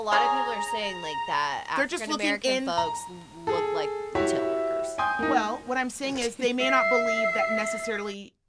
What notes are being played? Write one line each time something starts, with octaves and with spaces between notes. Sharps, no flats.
C#4 G#4 A#5
A#5
G#4 A4
E4 F#4 G4 C#5 E5
G5 G#5 C6 D#6 G6
A#3 D#4
E5 C7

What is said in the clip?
lot of people are saying like that They're just African looking American in- folks look like retail workers. Well, what I'm saying is they may not believe that necessarily